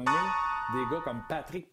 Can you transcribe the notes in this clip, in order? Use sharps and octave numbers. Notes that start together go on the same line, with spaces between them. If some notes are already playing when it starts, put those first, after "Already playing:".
A5 A#5 C#6 D#6 F#6 A6